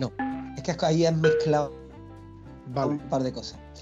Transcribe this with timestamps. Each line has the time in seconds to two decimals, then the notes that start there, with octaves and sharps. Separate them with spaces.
0.19 C4
1.24 A#4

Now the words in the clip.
Es que ahí has mezclado Vale, un par de cosas.